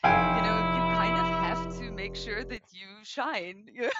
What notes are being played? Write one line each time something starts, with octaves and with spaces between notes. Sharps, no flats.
F1 E4 F5 G5 G#5